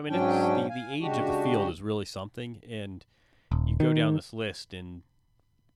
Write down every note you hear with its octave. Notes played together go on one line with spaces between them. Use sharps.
G#2 F#3 C#4 D4 G5
F5 G#5
C#3 G#3 D4 F#4 G4
D#1
D#3